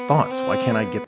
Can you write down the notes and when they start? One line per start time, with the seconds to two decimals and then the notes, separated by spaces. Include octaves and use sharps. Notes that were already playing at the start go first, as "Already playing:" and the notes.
Already playing: B3
0.31 C4
0.71 B3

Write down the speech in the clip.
thoughts? Why can't I get